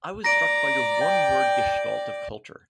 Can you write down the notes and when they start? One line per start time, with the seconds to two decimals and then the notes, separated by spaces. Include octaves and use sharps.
0.25 D5 A#5 D6 A#6 D7
1.01 G5